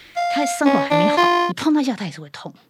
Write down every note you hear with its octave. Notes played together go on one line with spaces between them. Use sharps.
F5
C#4
D4
F4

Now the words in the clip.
他伤口还没好，你碰他一下他也是会痛。